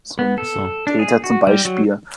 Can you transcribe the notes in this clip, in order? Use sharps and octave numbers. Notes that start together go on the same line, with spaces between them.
B3
A4
D4
G#4
F#4
G3
F#3